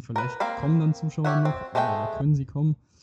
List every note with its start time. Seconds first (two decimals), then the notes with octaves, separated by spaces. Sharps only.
0.16 A#4 B4
0.40 A#3 C4 F5 B5
1.24 G4 C#5 E5 F#5
1.45 C4
1.75 G#3 A3 B3 G#4 G5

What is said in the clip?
Vielleicht kommen dann Zuschauer noch oder können sie kommen.